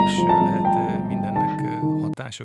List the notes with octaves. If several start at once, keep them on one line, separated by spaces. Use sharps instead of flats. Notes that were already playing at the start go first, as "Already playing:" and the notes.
Already playing: G1 A#5
F3
A5
G1
F3 G5
G1
G1
D#3 A5
D#3
D#3